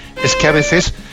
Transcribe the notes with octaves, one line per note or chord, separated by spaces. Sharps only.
C5
D5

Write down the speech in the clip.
es que a veces